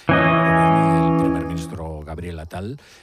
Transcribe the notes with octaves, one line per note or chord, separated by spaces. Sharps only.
E3 C#4 D#5